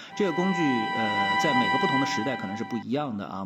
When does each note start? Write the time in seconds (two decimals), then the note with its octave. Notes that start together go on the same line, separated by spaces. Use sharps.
0.13 G5 B5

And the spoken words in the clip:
这个工具呃，在每个不同的时代可能是不一样的啊。